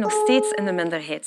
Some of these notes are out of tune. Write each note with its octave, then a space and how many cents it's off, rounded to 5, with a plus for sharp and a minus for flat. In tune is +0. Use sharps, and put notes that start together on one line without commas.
G#4 +40